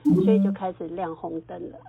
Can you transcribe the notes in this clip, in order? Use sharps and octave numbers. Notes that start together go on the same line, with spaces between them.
D4
F3
F#4
G3